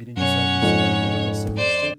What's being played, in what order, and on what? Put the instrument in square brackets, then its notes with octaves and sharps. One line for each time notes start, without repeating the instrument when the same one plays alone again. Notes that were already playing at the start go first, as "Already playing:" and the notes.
[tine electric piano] F#2 B2 [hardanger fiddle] C#4 F#5 [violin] C#5
[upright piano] F2 [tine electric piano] G#2
[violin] C5 D5